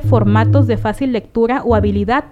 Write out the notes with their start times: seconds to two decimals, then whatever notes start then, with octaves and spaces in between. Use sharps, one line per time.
0.04 G#2
0.15 A#2
0.26 G#2
1.70 E2
1.75 F#2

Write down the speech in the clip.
formatos de fácil lectura o habilidad